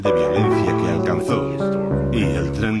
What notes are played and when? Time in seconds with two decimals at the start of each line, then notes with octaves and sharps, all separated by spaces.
0.05 F#3 B4 D5
0.36 A2 G4
0.44 F#4
0.51 E4 G4
0.67 A2 E4 G4
0.98 F#3
1.28 C#3
1.60 G3
1.91 C#2
2.22 C#2